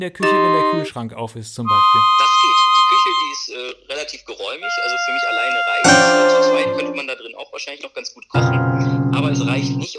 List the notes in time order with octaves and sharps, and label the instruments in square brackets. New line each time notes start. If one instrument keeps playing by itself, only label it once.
[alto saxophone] D#4 [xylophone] G4 A6 E7 [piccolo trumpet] C6
[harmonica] C6 D#6
[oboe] F5
[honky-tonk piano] F3 C#4 D4 [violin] C5 [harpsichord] F#5 G5
[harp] F#1 B2 C4 C#4 F4 F6